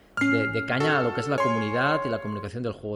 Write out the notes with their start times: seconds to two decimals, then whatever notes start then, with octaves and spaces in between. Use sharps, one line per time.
0.17 A2 C#4 F6 C7
0.80 F#4 A4
1.38 C#5 G#5 C6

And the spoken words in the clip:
de, de caña a lo que es la comunidad y la comunicación del juego.